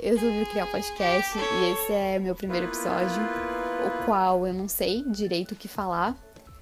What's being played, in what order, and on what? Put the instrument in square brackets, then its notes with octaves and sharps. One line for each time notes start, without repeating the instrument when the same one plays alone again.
[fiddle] G#4
G4
A4 C#5
[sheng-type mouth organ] A#3 B3 E4 F4 B4